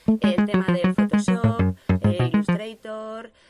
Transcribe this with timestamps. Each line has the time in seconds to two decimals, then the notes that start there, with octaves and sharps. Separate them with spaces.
0.08 A3
0.24 G#3
0.38 G#3
0.54 F#3
0.68 F3
0.84 F#3
0.98 G#3
1.13 G#3
1.28 F#3
1.43 A2
1.59 F#2
1.89 F#2
2.04 G#2
2.19 B2
2.34 G#3
2.48 F3